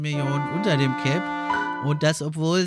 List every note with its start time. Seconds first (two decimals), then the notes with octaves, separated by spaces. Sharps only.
0.13 F3 D4
1.50 B5 F#6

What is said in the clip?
Millionen unter dem Cap. Und das, obwohl